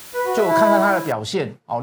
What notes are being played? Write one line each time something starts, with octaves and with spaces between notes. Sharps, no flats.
B4
F#4
E5
E4